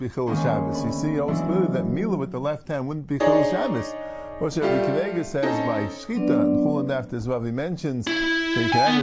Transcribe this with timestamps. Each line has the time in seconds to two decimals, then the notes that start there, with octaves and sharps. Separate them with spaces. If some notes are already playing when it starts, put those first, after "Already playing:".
0.26 D#3 G#3 A#3 B3 C#4 C5
0.71 D2 B5
1.28 E3 F#3 G#3 D4 E4
3.20 D4 D#4 G#4 C#5 D5
4.61 G3 A3 F4 G4
5.42 C4 C#4 D#4 A4
6.14 F#3 B3 C4 D4 B4 D5
8.07 E4
8.73 G#5
8.87 B3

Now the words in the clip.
be Chil Shabbos. You see, he holds clearly that Mila with the left hand wouldn't be Chil Shabbos. Or Rabbi Akiva Eiger says by Shchita, and Chulin after he mentions that you can have a